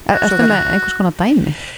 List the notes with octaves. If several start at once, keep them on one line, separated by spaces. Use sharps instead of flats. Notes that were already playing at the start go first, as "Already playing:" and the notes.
F#4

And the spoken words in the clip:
Er, ertu með einhvers konar dæmi?